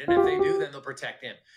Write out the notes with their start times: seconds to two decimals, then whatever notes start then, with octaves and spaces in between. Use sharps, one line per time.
0.08 F4
0.17 G4
0.24 F#4
0.39 G4